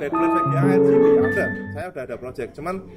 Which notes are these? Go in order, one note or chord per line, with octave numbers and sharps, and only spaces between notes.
E4 A5 D#6
C#3
F#3 C#4 G#4 A4
B3 A4
G2 A6